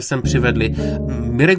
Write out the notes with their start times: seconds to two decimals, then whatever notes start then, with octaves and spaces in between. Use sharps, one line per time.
0.24 D2 C#3 F3
0.77 D2 D3 F3 G#3